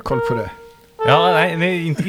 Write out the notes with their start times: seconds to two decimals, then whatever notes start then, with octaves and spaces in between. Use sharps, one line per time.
0.10 A#4
1.00 A4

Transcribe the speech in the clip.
koll på det? Ja, nej, nej inte,